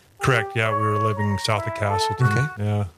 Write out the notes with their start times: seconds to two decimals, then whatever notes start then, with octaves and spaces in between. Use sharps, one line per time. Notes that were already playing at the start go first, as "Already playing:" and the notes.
0.19 G4
0.63 C#5
1.16 A#5
1.51 E4
1.88 A4
2.19 F#4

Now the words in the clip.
Correct. Yeah, we were living south of Castleton. Okay. Yeah.